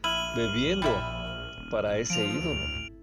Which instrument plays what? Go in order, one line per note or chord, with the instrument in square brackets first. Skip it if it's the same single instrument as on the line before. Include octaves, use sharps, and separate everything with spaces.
[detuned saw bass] A#1 [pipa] E4 [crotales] F6 D#7 F#7
[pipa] G3 E4 E5
[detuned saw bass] D#1
[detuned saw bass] F3 [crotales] D7 F7
[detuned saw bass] D2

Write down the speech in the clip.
bebiendo para ese ídolo.